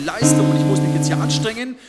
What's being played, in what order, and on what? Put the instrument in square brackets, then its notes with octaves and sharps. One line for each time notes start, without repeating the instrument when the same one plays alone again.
[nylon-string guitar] D3 C4 D#4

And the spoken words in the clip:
Leistung und ich muss mich jetzt hier anstrengen